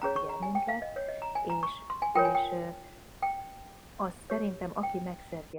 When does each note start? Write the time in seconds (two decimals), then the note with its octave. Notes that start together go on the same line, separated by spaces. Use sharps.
0.02 C#4 G#4 C#5 A#5
0.16 C#6
0.29 A#5
0.42 G#5
0.55 G5
0.68 F5
0.82 D#5
0.96 C#5
1.08 D#5
1.22 A#5
1.35 G#5
1.50 A#5
1.63 C#6
1.90 C6
2.02 G#5
2.15 F4 A#4 C#5 G5
2.25 G#5
2.35 G5
3.22 G5
4.30 G4 C#5
4.83 G5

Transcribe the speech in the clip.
a figyelmünket, és, és az szerintem, aki megszerzi